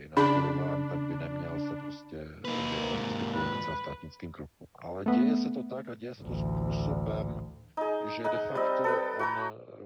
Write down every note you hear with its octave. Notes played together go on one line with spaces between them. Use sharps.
C#3 D4 G#4 B5
A#3 D#4 B4
D#2 G#2
B4
A3 B3
A1 D2
D#4 G#4
D#4 G#4 F#5
G3 C4 D#5
A4 B4 G5
F#4 G5 A#5